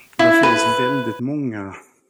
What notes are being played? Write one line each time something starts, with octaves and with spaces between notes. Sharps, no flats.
E4
B4